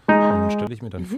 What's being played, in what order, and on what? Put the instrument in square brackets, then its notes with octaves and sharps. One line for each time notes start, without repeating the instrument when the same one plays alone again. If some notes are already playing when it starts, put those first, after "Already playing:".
[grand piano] G#3 [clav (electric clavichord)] D#4